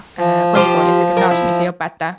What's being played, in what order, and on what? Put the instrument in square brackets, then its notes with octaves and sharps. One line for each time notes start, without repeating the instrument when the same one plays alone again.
[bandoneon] F3
[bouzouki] F4 G4 C5
A#4
E4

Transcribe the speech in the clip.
äh, põhikoolis ja gümnaasiumis ei õpeta.